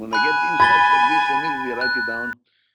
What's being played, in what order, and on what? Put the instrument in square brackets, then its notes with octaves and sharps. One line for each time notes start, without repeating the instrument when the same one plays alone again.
[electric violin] G#5 [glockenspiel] B5 F#6
[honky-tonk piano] B5 [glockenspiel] G#6 A6 G7
[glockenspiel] F#6